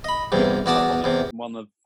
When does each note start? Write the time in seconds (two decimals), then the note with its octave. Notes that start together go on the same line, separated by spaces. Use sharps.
0.04 D#5 B5
0.32 E2 G2 C3
0.66 E2 F#4 D5 A5 D#6
1.04 E2 C3